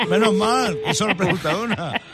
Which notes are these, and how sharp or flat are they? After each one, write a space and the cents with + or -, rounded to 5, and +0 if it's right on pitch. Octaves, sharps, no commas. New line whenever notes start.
A4 -20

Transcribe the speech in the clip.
Menos mal, que solo pregunta una.